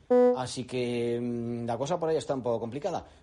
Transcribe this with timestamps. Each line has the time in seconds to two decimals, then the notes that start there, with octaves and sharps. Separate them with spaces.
0.11 B3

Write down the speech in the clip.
Así que mm, la cosa por ahí está un poco complicada,